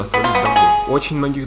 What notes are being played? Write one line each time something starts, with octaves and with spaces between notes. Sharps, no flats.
B3
F4
B3
C#4
G#4